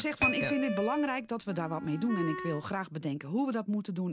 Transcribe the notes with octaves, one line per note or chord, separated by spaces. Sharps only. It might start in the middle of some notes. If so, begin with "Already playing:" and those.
D5 D#7
C#4
F#4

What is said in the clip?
zegt van ik Ja. vind dit belangrijk dat we daar wat mee doen. En ik wil graag bedenken hoe we dat moeten doen.